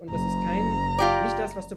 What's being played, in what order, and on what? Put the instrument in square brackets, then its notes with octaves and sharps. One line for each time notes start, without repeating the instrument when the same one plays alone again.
[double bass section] F#1 [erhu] A#5
[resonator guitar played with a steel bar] F4 G4 D5